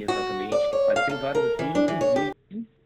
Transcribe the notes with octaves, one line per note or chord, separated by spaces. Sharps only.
F#4
D5
C#5
F5
A4
A#4
E3
D4
E3
C#5
G4